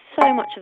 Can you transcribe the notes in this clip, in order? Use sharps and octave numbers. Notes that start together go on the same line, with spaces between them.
G#5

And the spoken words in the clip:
so much of